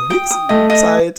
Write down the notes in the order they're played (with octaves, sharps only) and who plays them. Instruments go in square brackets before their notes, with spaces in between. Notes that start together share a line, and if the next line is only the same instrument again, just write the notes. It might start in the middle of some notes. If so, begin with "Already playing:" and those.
Already playing: [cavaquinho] D#6
G5
D#6
[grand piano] A3 [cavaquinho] D#5
[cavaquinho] D#5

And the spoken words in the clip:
nächsten Zeit